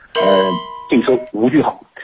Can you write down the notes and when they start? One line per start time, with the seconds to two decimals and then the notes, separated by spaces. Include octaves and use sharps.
0.16 A#4 E5 B5 C6
1.07 D#5